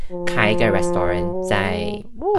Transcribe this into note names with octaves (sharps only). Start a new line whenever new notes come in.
F3
F#3
G#3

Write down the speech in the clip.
开一个 restaurant 在、哦。